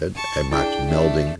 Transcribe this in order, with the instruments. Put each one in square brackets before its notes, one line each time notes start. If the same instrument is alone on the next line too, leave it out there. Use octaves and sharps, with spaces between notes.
[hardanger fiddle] A5 C#6
[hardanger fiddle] D4 G5 [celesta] E4 G#4
[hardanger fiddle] A3 D4